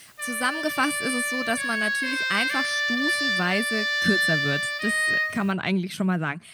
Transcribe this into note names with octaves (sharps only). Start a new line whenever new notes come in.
D5
D5
C#5
C5
D5
D5
D5
D#5